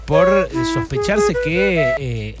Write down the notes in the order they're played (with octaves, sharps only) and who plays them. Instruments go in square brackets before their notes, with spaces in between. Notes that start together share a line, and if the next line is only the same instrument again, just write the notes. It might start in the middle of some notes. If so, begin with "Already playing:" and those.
[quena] C#5
E4
G#4
G#4
B4
B4
E5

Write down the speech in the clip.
por sospecharse que eh,